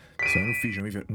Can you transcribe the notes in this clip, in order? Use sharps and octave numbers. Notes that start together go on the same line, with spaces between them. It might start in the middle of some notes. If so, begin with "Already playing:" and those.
B6 D7 D#7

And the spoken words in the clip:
sono in ufficio, mi fermo.